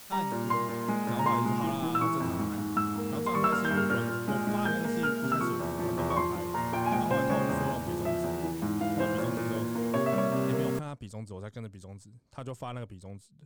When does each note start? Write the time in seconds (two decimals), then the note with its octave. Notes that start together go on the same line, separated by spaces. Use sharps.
0.12 G3 A#5
0.32 A#2
0.50 A#3 C6
0.69 A#2
0.88 G#3
1.07 A#2
1.19 A#5
1.26 A#2 C6
1.45 G#3
1.64 E3
1.82 E3
1.95 E6
2.01 E3 C#6
2.20 F2
2.39 G#2
2.58 G#2
2.76 G#2 E6
2.96 A#3
3.14 A#3
3.26 C6
3.34 G3 C#6
3.44 E6
3.52 A#3 F6
3.65 G6
3.71 G2
3.77 F6
3.90 A#2 F6
4.09 A#2
4.28 G#3
4.47 G#3
4.65 A#3 G6
4.85 A#3
5.03 A#3 F6
5.22 C3
5.32 E6
5.41 F3 C#6
5.60 E2
5.79 F3
5.97 E2
6.10 C#6
6.16 F3 C6
6.35 F3
6.54 A#2 A#5
6.73 A#2 G5
6.86 G#5
6.92 G#3 G5
7.11 C#3 C5
7.30 G#3 C#5
7.49 E2
7.67 E2
7.87 F3
8.05 F3 E5
8.24 E2
8.43 E3
8.62 G#2
8.81 E3 F5
9.00 E3 C5
9.18 A#2 C#5
9.37 A#2
9.56 A#2
9.75 A#3
9.94 C3 C#5
10.06 E5
10.12 G3
10.18 C#5
10.32 C3
10.50 A#3